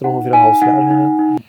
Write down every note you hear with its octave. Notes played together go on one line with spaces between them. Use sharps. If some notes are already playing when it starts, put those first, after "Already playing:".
D#4 F#5
D#4 G#5
D#4 F#5
D#4
D#4